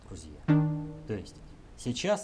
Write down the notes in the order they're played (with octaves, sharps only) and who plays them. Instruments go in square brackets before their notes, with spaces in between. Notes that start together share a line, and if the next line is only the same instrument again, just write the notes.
[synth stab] D#3 D4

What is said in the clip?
друзьями. То есть сейчас